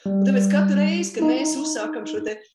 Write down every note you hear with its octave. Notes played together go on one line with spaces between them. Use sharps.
G3
D#4 E4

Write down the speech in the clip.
Un tāpēc katru reizi, kad mēs uzsākam šo te,